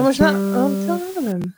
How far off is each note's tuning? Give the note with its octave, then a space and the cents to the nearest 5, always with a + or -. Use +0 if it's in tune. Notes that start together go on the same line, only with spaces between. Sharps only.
G3 +5